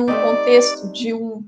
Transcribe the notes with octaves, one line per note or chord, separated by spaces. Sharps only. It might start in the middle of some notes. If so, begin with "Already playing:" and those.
G3 A3 C4 D4 D#4 D5